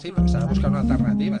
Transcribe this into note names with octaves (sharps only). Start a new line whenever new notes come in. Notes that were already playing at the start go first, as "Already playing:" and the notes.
C#2 F3
C#3
C#2 G3
C#3 G3
C#2 A#3
C4
C#3 A#3
G#3